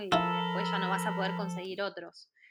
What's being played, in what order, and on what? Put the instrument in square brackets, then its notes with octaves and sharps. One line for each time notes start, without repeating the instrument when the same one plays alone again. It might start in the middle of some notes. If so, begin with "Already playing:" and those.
[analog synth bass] F3 [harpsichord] E4 F4 [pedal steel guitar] A4 [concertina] A#4 A#5 B5